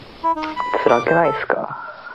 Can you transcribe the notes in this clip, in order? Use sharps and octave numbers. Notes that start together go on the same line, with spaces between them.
E4
D#4
B5
D6
C5
A4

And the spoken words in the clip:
辛くないですか？